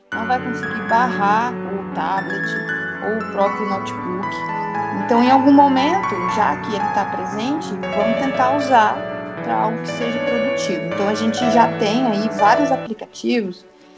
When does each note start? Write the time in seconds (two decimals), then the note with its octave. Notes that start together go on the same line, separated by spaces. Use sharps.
0.12 F#2 F#6
0.38 D3
0.63 G#1 G#6
0.89 F#3 G#6
1.15 D3
1.40 F#3
1.66 E2
1.92 C#4
2.18 E3 A6
2.30 G#6
2.43 A3 G#6
2.56 A6
2.69 F#2 F#6
2.95 F#2
3.20 G#3 E6
3.41 B5
3.46 B3 C#6
3.72 A2
3.98 D4
4.23 E3 B5
4.49 G#3 A5
4.74 A2 G#5
5.00 D4
5.15 B5
5.26 A2 A5
5.52 F#3
5.77 B1 B5
6.03 B1 C#6
6.29 F#2 A5
6.54 D3
6.80 G#1 G#5
7.06 G#1
7.32 C#3
7.57 F#3
7.83 E2 C#5
7.93 E5
8.00 D5
8.09 A3
8.17 D5
8.34 A2 E5
8.60 G#3 D5
8.85 B1
9.12 D4
9.37 E3
9.63 B3
9.88 G#2 D5
10.02 C#5
10.14 D4
10.27 C#5
10.40 E3
10.66 A3
10.91 G#2 D5
11.17 G#2
11.37 F#5
11.42 E3 E5
11.68 A3
11.94 G#2
12.20 D4
12.39 D5
12.45 E3 E5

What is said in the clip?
não vai conseguir barrar o tablet ou o próprio notebook. Então, em algum momento, já que ele está presente, vamos tentar usar para algo que seja produtivo. Então, a gente já tem aí vários aplicativos